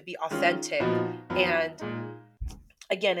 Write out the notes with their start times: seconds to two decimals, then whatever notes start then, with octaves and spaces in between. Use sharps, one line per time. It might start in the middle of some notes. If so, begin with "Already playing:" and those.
0.31 D#3 G#3 C#4 F4
0.80 A#2 F3 B3 D#4 F#4
1.30 F2 D#3 F#3 B3 F4
1.80 A#2 G#3 D#4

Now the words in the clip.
be authentic. And again,